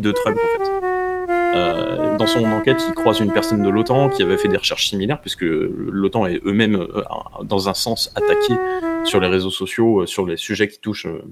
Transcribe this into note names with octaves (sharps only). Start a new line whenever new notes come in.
B4
A4
A#4
G4
F#4
F4
E4
D#4
E4
E4
E4
E4
E4
F4
G4
G#4
G#4
F#4
E4
F#4